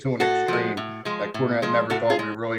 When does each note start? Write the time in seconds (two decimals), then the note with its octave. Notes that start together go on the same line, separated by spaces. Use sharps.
0.20 A2 F#4 A4
0.48 F3 G#3
0.77 A2
1.05 F3 G#3
1.34 A2
1.62 F3 G#3
1.90 A2 F#4 A4
2.10 F4 G#4
2.19 G#3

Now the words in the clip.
to an extreme that Cornette never thought we were really